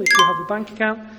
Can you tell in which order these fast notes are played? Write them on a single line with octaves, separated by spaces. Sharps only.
C7 G#6 D6 C6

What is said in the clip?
if you have a bank account,